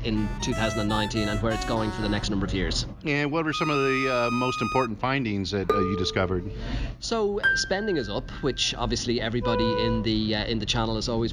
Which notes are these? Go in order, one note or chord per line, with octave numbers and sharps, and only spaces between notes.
D4
A#5
E5
A5
E5
F#4
F#3
D#6
A4
G6
B4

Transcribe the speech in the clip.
in 2019 and where it's going for the next number of years. And what were some of the most important findings that you discovered? So spending is up, which obviously everybody in the uh, in the channel is always